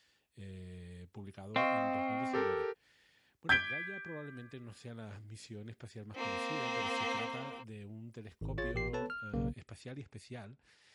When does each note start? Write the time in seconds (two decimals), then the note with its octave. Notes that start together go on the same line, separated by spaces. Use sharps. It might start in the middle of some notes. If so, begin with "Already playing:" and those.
1.56 C4 D#5 F5 C#6
2.33 G4 A4 A#4
3.49 G6 G#6 B6 D7 G7
6.15 A#3 C4
8.41 G#1
8.58 A1 F4 G#4 C#5 A6
8.75 A1 G4 C7
8.93 B3 A4 B4 C#5 A5
9.10 F6
9.34 B1 C#3 A#3